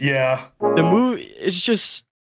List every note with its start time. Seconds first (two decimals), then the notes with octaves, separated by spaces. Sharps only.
0.61 A#2 G#3 C#4 G#4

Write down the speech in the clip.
Yeah. The movie. It's just.